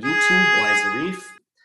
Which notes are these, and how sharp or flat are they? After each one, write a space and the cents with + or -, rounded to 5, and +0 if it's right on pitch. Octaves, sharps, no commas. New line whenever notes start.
G#4 +0